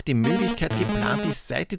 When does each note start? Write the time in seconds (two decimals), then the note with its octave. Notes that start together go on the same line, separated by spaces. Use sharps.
0.24 A#3
0.70 A2
0.89 G#3